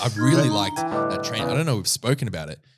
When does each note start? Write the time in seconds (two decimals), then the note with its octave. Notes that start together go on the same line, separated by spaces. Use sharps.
0.16 D#4 C6 F6 G#6
0.51 D4 A#5 G7
0.76 E3 G5 G#5
0.91 A2 D3 G3 E4 B4 D#5 D6
1.39 E2 C#3 B4